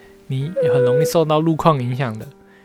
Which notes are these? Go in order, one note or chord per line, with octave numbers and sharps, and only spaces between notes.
C#5
B4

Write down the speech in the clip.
你很容易受到路况影响的。